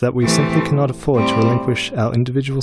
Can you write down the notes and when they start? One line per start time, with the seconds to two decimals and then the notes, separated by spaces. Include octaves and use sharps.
0.23 A2 E3 A3 C4 G4
1.15 A2 G3 C4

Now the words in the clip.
that we simply cannot afford to relinquish our individual